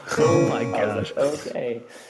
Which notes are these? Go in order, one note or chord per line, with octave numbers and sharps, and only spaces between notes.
A#3 C#4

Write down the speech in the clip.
Oh my I was gosh. like, okay,